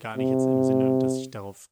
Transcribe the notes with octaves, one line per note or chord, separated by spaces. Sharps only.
C3